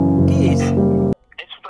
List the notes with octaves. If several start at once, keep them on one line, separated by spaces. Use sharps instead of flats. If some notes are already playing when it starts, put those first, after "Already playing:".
Already playing: F#2 C#3 E3
F#1
A#3
G3